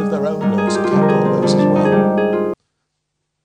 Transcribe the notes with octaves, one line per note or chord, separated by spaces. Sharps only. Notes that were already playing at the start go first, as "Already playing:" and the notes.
Already playing: G#2 G3 G#4
G#2 G3 A#4
G#4
F4
G4
F4
F2 D3 G3 G4
A#4
G#4
C4
F2 D3 G3 C4
D4
D#4
G#4
G#2 G3 G4
G#4
F4